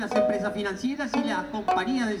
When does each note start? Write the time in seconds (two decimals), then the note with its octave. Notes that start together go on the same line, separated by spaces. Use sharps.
0.11 B3 D#5
1.14 C#4 D4
1.68 F#3 F#4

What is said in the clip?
las empresas financieras y las compañías de